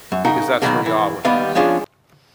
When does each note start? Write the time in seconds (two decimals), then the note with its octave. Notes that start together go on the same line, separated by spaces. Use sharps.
0.12 F#2
0.25 C#3 D#4 A#4 F#5
0.62 B2 D#3 F#3 G#3 A#3
0.86 E3
1.25 D#2 G3 B3 G4 D#5 F5
1.55 F3 G#3 C#4 D4 F4